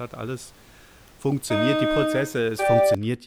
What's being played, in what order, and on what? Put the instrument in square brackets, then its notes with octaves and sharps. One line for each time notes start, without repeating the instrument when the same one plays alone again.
[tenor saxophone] D#4
[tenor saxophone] G4 [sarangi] D5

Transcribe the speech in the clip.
hat alles funktioniert. Die Prozesse, es funktioniert